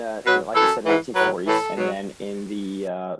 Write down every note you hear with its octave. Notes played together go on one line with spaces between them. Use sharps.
B2 F#3 B4
F#2 E3 A4
G#2 E3
A2 F#3 B4
A2 E3 A4
B2 F#3